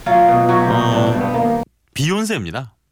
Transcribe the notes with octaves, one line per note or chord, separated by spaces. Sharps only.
F#3 F4
B2
F#3 F#4
G4
B2 F#4
G2 D4
C4
G2
B3
D#3 A#3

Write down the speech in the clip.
어 비욘세입니다.